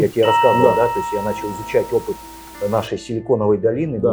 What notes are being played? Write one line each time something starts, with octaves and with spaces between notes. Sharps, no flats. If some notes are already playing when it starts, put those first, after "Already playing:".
A#5 E6 A#6 E7 F#7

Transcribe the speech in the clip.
я тебе рассказывал, Да. да. то есть я начал изучать опыт нашей силиконовой долины, Да.